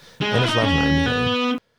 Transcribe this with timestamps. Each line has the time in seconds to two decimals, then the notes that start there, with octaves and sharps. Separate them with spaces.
0.21 G#3
0.36 B3
0.44 E4
0.49 D#4
0.63 C#4
1.06 B3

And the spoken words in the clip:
en een Slavernijmuseum.